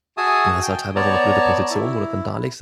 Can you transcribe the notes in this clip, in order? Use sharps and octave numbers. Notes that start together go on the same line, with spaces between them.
F#4 G#4 E5 G#5 A5 D#6
G5
B3 C#5 D5 A5 A#5
E4